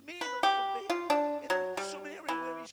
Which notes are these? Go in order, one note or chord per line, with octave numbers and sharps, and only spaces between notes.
B4
G4
F4
D4
F#3
G3
E3